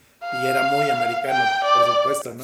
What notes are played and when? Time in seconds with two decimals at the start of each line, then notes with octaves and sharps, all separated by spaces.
0.24 F5
1.28 G5
1.64 D5